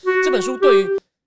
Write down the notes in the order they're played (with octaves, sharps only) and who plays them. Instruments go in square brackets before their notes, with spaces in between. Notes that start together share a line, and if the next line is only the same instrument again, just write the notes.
[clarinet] F#4
G4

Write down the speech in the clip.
这本书对于